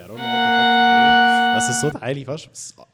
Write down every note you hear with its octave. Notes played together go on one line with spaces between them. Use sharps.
A#3 F#5